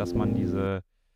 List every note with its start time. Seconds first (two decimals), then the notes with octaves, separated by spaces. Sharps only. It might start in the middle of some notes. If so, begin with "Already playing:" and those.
Already playing: F2
0.15 A#2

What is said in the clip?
dass man diese